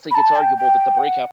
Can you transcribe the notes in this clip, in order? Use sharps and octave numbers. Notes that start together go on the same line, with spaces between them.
B5
A5
G5
G5
G5
F#5